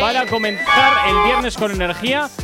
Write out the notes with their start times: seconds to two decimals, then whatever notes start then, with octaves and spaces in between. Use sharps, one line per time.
0.19 B6
0.67 G#5 C#6 D6 F#6 G#6
1.05 G#4 C6 D6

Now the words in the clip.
para comenzar el viernes con energía?